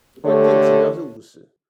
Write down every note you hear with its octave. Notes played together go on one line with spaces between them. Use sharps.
D3 A3 G4 C#5